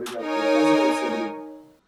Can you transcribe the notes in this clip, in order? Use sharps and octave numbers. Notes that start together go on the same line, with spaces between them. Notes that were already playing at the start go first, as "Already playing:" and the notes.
D#4 A#4 C#5 G#5